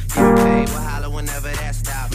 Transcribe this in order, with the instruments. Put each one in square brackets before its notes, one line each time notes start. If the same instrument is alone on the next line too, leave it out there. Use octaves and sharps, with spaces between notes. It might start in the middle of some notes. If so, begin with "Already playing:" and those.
[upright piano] A#2 G3 A#3